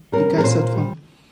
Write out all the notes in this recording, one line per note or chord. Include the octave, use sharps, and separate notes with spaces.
G3 C#4 A#4
A#4
A#2 C5
G3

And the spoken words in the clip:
begeistert von